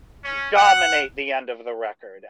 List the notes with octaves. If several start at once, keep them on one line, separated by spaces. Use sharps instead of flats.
C#4
F#5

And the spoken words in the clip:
dominate the end of the record.